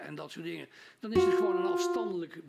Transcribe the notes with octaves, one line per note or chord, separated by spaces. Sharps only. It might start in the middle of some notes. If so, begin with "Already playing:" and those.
F4 F#4